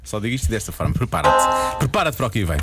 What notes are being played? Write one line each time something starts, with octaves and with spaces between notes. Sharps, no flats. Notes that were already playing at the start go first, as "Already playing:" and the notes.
G#3 C4 A5